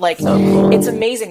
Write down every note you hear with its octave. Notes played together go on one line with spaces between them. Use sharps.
G2 A#2 D3 D#3 G3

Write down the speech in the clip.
Like, So cool. it's amazing.